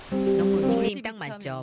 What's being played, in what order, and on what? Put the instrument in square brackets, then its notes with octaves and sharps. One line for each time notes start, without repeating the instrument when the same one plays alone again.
[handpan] G3 [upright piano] C4
[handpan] G4
G3
D4
[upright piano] C4
[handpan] G3 [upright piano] A#3